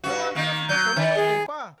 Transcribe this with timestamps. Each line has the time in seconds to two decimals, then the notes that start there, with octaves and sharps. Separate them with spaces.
0.04 G2 F#4
0.35 D#3 A#3
0.69 F#3 G6
0.96 D#3
1.17 G#4